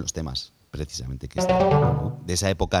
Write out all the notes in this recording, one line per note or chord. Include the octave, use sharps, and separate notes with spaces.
F#3
F#3
G3
D3
B2